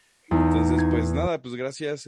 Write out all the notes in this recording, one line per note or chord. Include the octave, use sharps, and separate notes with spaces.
E2 D#4
G#6